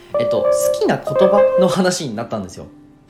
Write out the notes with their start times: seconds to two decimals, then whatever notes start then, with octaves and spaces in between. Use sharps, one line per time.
0.15 D5
0.37 C5
0.45 D5
1.07 D#5
1.16 C5
1.22 D5
1.37 C5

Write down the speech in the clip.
えっと、好きな言葉の話になったんですよ。